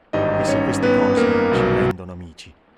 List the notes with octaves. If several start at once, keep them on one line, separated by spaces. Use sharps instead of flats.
G#1 G2 E3 G3 D#4 D#5
C#4 C#5
B3 B4
A#3 A#4
C2 B2 F#3